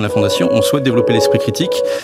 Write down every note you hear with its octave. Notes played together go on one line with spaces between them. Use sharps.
B4
C#5
B4
C#5
B4
A4
G#4
C#5
B4
C#5